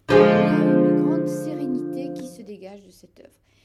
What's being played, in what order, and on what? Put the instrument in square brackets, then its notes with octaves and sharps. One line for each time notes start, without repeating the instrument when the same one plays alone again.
[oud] D3 F3 G#3